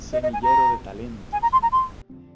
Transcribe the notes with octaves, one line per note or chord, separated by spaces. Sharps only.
D#5
D#5
G#5
A#5
G#5
A#5
C6
A#5
C6